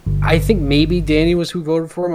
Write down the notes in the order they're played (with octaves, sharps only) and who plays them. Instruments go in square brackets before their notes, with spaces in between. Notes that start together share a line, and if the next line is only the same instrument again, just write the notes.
[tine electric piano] G1